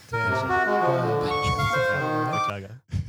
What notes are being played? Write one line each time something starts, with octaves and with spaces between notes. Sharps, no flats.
A#4
C3
F#4
G#3
F3
D3
C#6
F5
C5
D#3
D6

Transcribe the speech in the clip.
til Unnskyld. hva er Bergen som foregår der. Beklager.